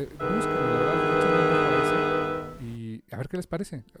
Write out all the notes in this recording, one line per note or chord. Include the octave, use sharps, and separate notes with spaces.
G2 D#3 B3 G#4 B4 E5